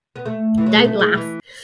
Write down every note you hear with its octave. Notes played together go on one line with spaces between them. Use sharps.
B3
A3
E3
F#3
G#3
A3
G#3
E3